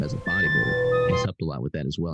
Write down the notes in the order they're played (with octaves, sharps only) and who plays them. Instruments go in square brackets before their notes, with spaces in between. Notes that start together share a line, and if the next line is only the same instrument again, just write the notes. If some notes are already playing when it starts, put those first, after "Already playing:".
[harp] C5
[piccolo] A6
[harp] E1 G4 C6
G#1 B2
[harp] G3 [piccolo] D#6
[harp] F4 A4 G5 [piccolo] C6